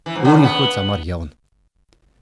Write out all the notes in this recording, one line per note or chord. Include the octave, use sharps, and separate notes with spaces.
E3
G#2
D3
C#3
B3